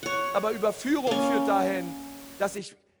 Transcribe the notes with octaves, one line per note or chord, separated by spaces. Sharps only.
C#5 F#5
A#3 C#4